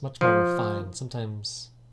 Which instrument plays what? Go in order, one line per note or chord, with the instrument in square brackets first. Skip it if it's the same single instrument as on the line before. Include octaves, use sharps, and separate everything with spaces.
[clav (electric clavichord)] F3